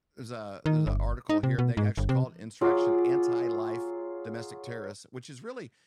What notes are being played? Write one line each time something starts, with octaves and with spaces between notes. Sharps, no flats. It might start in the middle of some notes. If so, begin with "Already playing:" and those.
D#3
G1
D#4
C3
B2
G#2
G1
C3
F#3 F4 G#4 D6